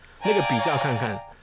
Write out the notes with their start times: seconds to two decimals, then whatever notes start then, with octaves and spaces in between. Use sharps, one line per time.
0.22 D5 F5 G5 G#5 A#5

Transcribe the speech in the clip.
那个比较看看，